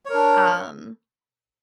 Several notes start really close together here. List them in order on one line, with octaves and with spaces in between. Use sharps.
C#5 A#4 D4